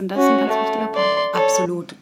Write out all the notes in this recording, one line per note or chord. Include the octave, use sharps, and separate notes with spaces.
C#4 F#4
A3
D5 C6
A4 C#5